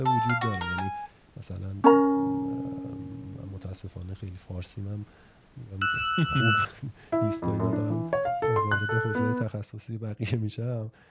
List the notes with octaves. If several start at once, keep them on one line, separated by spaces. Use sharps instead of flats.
A4
F5
F#4
A#4
G#5
C#4 A#4 A#5
E6 F#6
E4
F2
F#2
D4
E3
C#5
F5
A4
C6
F#6
A4
B3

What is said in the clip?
وجود داره یعنی مثلا متاسفانه خیلی فارسی من میگم خوب نیست و اینا دارم وارد حوزه تخصصی بقیه میشم.